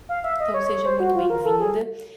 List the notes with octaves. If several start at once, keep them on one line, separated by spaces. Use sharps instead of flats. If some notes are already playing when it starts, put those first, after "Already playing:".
F5
E5
D#5
C#5
C#5
C5
F#4
F4
A#4
A4
G#4